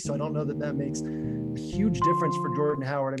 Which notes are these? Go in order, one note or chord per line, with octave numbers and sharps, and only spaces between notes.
D#2 D3 A3
B2 G#3
A1 G#2 D3 F3
D3 C6